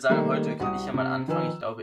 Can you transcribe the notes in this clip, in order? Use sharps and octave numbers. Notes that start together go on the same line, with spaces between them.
D#3 G3 A3 A#3
C2 F#4 D#6
C3
D#3 F3 B4 G#5 E6